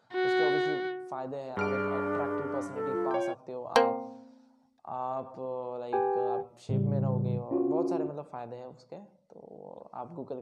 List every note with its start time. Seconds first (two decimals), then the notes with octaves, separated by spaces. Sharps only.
0.13 F#4
1.57 G2 D4 G#4 F6 D7
2.75 A4
2.93 F4
3.11 C#5 G5
3.76 A#3 C4
5.93 G4 B4 G5 G#5
6.69 A2 C#3 G3
7.51 C#4 F4 F#4